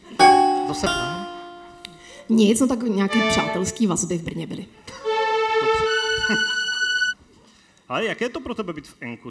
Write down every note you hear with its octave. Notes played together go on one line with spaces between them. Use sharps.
D4 F#4 G5 G#5
F4
A3 A4 D5
A4
F#6